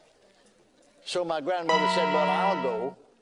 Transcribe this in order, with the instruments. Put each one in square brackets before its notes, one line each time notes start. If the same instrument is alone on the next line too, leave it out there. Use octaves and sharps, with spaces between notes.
[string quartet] F#3 E5 [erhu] A#4 [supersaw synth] B5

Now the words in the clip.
So my grandmother said, Well, I'll go.